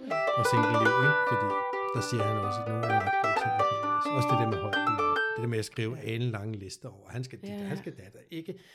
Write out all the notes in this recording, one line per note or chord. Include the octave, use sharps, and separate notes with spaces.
G4 E5
D5
G4
B4
D4
B4
D5
G4
B4
D4
D4
G4
G4
D4
G4 D5
B3
B3
E5
G4 G5
E5
G5
G4
E5
B3 A5
G5
G4 D5
D4
D4
G4
G4
D4 G6
E6
A4 D6
G6